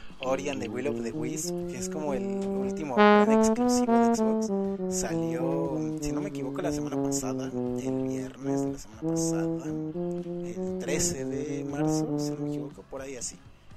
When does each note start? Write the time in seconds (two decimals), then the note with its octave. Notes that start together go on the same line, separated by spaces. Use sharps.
0.23 F#2
0.53 G#2
0.84 A#2
1.13 D#3
1.44 F3
1.75 F#3
2.05 G3
2.96 G#3
3.27 A3
3.57 B3
3.87 A#3
4.18 A3
4.48 G3
4.79 F#3
5.09 E3
5.39 E3
5.70 D#3
6.00 D3
6.30 C#3
6.61 D3
6.91 C#3
7.22 C3
7.52 B2
7.82 C3
8.43 C#3
9.03 E3
9.64 D#3
9.94 F3
10.25 F3
10.55 F#3
10.86 F3
11.16 C3
11.46 C#3
11.77 D#3
12.07 D3
12.38 D3